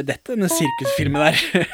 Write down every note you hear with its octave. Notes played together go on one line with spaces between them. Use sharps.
E4
A#5
C#5
G1
G#5